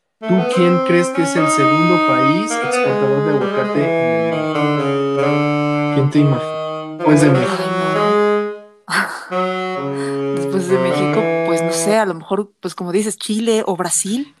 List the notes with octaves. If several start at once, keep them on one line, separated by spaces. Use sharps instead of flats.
A3
B3
C4
C#4
D#4
D#4
A#3
B3
B3
G#3
G3
G#3
G#3
E3
D#3
D3
C#3
C#3
D3
D#3
F3
E3
F3
F#3
G3
F#3
G#3
F#3
C#3
C3
D3
E3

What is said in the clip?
¿tú quién crees que es el segundo país exportador de aguacate en el mundo? ¿Quién te imagina? Después de México. Ay, no. Después de México, pues no sé, a lo mejor, pues como dices, Chile o Brasil.